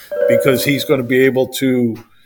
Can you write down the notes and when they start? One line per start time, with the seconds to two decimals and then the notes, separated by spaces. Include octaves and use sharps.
0.12 D5
0.16 B4
0.21 C#5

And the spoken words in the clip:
because he's going to be able to